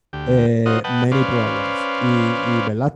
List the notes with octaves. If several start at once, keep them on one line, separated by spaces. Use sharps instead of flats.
D2 G4
D#4 F4 F#4 C5 D#5
B4 D#5 F#5 G5 A5
C#4 B4 C5 D5 F5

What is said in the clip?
eh, many problems. Y, y, ¿verdad?